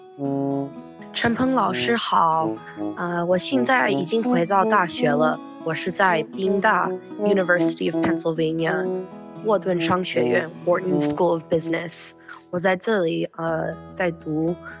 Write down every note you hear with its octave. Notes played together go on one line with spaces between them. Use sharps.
C#3
B2
A2
G#2
B2
C#3
B3
A3
B3
A3
G#3
F#3
G#3
E3
E3
F#3
E3
B2
D3
E3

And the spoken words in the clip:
陈鹏老师好，呃，我现在已经回到大学了，我是在宾大 University of Pennsylvania。沃顿商学院 （Wharton School of Business），我在这里呃在读